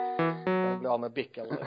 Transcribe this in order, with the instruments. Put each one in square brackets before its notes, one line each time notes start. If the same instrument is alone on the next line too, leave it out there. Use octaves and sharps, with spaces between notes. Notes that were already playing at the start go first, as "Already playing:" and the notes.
Already playing: [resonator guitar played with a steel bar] B3 F#4 A#4
[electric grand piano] E3
F#3